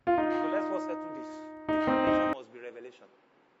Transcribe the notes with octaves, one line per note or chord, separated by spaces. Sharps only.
F4
D#4
D#4
C4
D#4